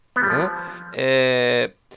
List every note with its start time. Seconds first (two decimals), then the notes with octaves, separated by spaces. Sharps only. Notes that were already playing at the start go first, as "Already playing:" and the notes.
0.16 B3
0.23 G3
0.30 F3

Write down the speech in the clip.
Né? É,